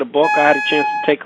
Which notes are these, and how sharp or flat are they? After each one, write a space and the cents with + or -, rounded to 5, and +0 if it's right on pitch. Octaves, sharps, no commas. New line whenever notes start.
G#5 +25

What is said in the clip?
the book. I had a chance to take